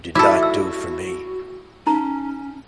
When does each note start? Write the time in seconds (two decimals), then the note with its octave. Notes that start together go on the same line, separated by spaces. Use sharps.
0.15 E4 F#4 A4 D6 E6
0.43 E6
1.87 C#4 D#4 A#5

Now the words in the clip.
did not do for me.